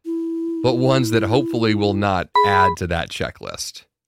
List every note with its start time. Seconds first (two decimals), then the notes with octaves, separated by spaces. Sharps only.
0.05 E4
2.35 G#4 B5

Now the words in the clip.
but ones that hopefully will not add to that checklist,